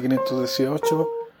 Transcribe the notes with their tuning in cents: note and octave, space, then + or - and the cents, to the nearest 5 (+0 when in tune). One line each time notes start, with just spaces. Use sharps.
C5 +30
A#4 -10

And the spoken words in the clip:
518